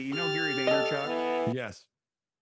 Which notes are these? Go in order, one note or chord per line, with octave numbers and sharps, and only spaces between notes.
G4 F6 A6
A4 D#5
E3 B3